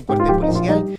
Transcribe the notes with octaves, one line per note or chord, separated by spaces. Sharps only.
G#2 G4
F4
F3 G4
D#4
A#1
F4
G3 D#4